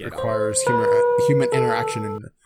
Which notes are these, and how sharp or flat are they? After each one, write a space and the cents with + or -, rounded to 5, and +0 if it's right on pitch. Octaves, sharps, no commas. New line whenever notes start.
C5 +0
B4 -35
A4 -5